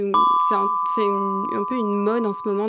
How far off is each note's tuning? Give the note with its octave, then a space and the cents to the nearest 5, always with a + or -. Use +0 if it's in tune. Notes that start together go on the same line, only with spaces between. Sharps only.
B5 +30 D6 +0